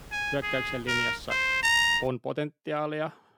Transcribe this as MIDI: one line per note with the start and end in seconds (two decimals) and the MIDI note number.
0.12 0.35 80
0.43 0.79 68
0.87 1.14 70
1.31 1.62 72
1.63 1.99 82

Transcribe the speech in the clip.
Hyökkäyksen linjassa on potentiaalia,